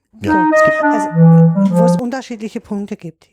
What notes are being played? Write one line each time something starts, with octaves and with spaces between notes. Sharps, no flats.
D#4
D#5
D4
E3
G3
F3